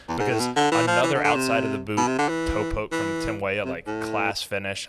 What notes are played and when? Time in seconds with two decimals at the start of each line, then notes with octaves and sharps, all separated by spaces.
0.08 E2
0.19 G#2
0.30 A2
0.40 B2
0.56 D3
0.72 E3
0.87 F3
1.03 E3
1.14 D3
1.24 D3
1.35 C3
1.97 B2
2.07 C3
2.18 D3
2.29 E3
2.92 E3
3.65 C3
3.87 A2